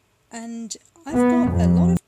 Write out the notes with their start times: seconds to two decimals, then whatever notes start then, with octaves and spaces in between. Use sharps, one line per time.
1.17 B3
1.51 F2